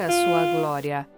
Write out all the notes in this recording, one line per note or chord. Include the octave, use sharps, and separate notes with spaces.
F4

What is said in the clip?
a sua glória.